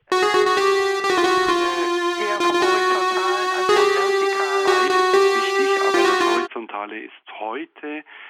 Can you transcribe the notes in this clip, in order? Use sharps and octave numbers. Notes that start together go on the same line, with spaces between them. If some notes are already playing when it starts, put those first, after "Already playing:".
F#4
G#4
F#4
F#4
G4
G4
F#4
F4
F#4
F4
F4
F4
F#4
G#4
G4
F#4
F#4
G4
F4
F#4
F4